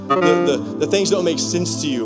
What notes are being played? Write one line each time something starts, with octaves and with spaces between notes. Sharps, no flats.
C#3
F#3
F3